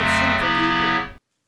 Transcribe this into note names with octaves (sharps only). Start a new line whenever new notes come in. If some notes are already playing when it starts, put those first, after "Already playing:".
Already playing: F2 C#3 F#3 A3 C4
C#3 F#3 B3 E4 G4